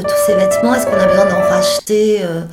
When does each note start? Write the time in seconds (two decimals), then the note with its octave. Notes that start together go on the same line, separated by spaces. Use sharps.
0.04 D5
0.28 D5
0.51 E5
0.75 E5
0.87 C#5
0.92 D5
1.10 D5
1.27 D5
1.40 E5
1.45 D5